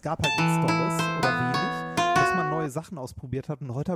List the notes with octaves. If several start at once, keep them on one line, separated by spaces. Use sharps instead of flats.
A5
E3
E4
C5
B3
C#5
F4
F#4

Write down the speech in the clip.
gab halt nichts Dolles oder wenig und dass man neue Sachen ausprobiert hat und heute